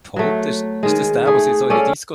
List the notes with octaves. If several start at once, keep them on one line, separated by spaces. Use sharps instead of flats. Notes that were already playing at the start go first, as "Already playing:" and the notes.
F#3 A3
D#3 G#3
A3 G#4
C#4 A4 D5 F5